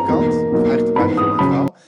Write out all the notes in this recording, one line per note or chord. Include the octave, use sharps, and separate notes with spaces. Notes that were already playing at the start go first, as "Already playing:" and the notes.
Already playing: A#5
E2 B2 A#3 D#4
B2 F#3 A#3 D#4
G#2 E3 B3 B5
D#6
C#3 F#3 C#4 B5